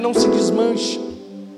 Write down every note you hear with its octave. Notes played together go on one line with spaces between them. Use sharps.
G#3 A3 B3 C4 E4 F#4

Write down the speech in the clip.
não se desmancha.